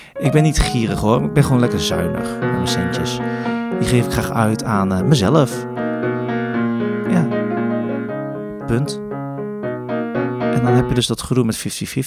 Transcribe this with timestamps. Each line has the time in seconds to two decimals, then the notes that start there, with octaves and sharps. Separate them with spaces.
0.16 C#5
0.25 D#5
0.36 D#3 F5
0.61 G#3 F#5
0.87 D#3 F5
1.14 G#3
1.39 D#3
1.64 G#3
1.90 B2 C#5
2.16 A#3
2.42 B2
2.67 A#3
2.93 B2
3.20 A#3
3.45 A#3 A#4
3.71 F#3
3.97 C#3
4.22 C#3
4.48 A#3
4.74 F#3
5.00 B2 G#4
5.25 A#3
5.51 B2
5.76 A#3 D#4
6.03 B2
6.28 A#3
6.54 A#2
6.80 G#3
7.05 A#2
7.31 G#3 D#4
7.50 F4
7.57 A#2
7.70 D#4
7.83 G#3
7.89 C#4
8.09 C#3 D#4
8.34 G#3
8.61 C#3
8.86 G#3
9.11 C#3
9.38 G#3
9.63 B2 D#4
9.89 A#3 D#4
10.15 B2 C#4
10.40 A#3 D#4
10.66 B2 F#4